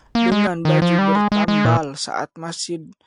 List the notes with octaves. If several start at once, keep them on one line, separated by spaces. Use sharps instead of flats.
A#3
G#3
D#3
F3
G3
G#3
G#3
G#3
A#2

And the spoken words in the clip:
dengan baju bertambal saat masjid